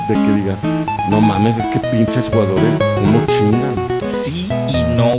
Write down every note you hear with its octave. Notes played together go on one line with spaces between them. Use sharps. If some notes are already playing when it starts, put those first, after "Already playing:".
Already playing: G#5
G#3 C#4
G#2
E3 A3 D#4
G#2 A5
G#5
E3 A3 D#4 A5
G#5
B2 G#5
A3 E4 F#5
B2 D#5
A3 E4
G#2 C#5
D#3 F#3 A3 E4
G#2 C#5
F#4
D#3 F#3 A3 E4
G#4
B2 G#4
G#3 B3 F#4
B2 F#4
F#4
G#3 B3 C#5
B4
E2
B2 G#3 B3 E5
E2 D#5
B2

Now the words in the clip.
De que digas, no mames, es que pinches jugadores, ¿cómo chingan? Sí y no,